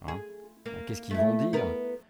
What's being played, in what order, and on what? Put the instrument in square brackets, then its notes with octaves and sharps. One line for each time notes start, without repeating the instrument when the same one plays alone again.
[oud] G#4
A#3
A3 E4
B3 A#4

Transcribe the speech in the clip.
Hein. Qu'est-ce qu'ils vont dire?